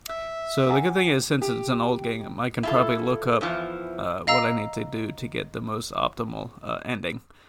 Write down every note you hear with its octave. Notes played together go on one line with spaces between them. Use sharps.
E5
F#5 G#5 A#5
G4
E4 F4 A4
E2 E3 F3
D#5 F5 A#5 E6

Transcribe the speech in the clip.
so the good thing is, since it's an old game, I can probably look up uh, what I need to do to get the most optimal uh, ending.